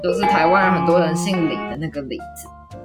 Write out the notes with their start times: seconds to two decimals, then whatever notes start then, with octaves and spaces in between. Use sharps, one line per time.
0.09 A#4
0.23 A#3 D4 E4 G#5
0.45 E4
0.62 F3 G#5 D6
1.34 G#3 F#4